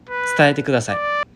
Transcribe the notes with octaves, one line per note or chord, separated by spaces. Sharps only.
B4
D5